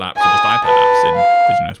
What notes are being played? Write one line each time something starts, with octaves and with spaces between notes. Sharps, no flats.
G#5 D#6
B4 A5
F5